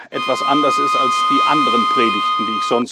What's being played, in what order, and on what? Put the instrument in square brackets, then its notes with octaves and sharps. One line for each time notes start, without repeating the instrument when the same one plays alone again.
[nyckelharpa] C6 D#6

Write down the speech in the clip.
etwas anders ist als die anderen Predigten, die ich sonst